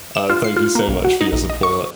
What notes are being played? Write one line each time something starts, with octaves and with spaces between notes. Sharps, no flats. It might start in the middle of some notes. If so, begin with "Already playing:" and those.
E7
F4
C7
F4
A#3
B1
F#4
D#4
A#1
D#5
C#6